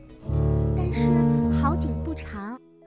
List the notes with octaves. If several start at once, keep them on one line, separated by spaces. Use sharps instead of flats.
D2 A2
D3 A#3
D#2